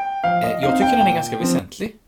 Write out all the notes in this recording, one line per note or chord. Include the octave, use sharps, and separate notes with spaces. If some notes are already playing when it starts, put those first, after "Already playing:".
Already playing: G5
F3 F5
D#5
C4 D#4 F5
G5
A#2 G5
F3 C4